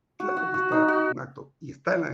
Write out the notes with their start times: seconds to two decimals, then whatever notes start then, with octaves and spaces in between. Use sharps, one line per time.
0.20 F#4
0.37 F#4
0.54 F#4
0.72 D#4
0.88 F#4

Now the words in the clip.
claro que está un acto, y está